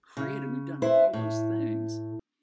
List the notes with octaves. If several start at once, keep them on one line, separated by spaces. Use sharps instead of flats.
C#3
E4 B4 C5
A2